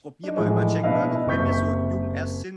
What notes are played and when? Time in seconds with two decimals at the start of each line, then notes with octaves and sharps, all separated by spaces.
0.23 D4 D#4
0.37 A2 E3 F3 G#3
0.83 B2 D4 E4 B4 D#5 F5
1.26 F#1 C3 A#3 C#6 G6 B6